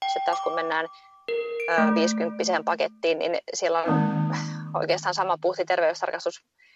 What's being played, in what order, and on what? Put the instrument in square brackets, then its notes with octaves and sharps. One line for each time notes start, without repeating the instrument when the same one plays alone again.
[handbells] G5
D6
A#4
D7
A3
[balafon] D#3 G#3 A#3 C4 D#4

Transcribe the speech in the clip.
Sitten taas kun mennään 50 pakettiin, niin siellä on oikeastaan sama puhti terveystarkastus